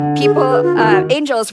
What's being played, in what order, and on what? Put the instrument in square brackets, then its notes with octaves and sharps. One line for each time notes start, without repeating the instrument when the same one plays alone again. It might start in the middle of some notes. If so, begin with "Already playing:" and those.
Already playing: [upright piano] D3
[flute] G#4
G#4
B4
F4
[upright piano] D#3 [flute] F4
[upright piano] D#3 [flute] F#4